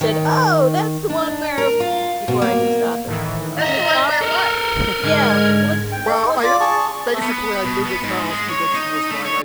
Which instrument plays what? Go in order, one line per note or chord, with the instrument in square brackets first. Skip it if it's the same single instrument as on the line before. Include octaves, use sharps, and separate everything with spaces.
[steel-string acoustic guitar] D#3
D4
A#4
F4
B2
A#3
[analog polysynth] A2 D#3 E3
[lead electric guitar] D#5 E5 [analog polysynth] A#5
[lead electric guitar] A4 A#4
[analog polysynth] G#2 D3 G#6 [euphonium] G#3
[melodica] G5
A4
G#4
F4 D5 D6
G#4 A5 C#6
[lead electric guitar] B3
B2
B3
G#2
G#3
C#5
D#4
A3
C#5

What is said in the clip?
said, Oh, that's the one where. Before I could stop him. That's Oh. the one Bob- where what? Yeah, what. what Well, was- I basically I knew that Carol's prediction was right. I